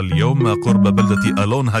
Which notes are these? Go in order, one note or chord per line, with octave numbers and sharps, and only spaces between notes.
D#3
F4
G3
G3 C#6
F6
C4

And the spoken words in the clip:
اليوم قرب بلدة ألونها